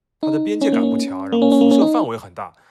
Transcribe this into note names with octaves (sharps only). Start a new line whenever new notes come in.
D#4
C#4
A#3
C#4
A#3
C#4
C#4
A#3
C#4
D#4